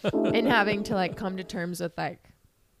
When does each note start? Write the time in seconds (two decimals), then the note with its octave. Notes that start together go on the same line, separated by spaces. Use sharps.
0.13 A3 C#4 D#4 F4 G4